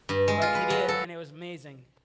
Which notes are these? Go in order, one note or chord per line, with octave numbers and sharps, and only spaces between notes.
G2
G#3
F4
B4
F#3
A4